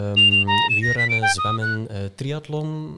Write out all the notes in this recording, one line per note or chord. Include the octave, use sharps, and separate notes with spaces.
F7
F7
A#5
E7
A#6
B6
D7
G5
D#6
F#6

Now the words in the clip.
Um, wielrennen, zwemmen, uh, triathlon.